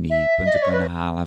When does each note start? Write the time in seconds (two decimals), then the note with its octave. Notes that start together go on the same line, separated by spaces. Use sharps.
0.10 E5
0.46 D#5
0.54 D5
0.63 C#5
0.72 B4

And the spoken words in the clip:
die punten kunnen halen